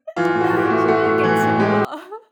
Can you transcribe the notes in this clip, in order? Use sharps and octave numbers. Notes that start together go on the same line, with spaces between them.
E3 F4
A2
F#4
E3 G4
F#4
A3
A3 F#4
A2
E3
A2
G#3 G4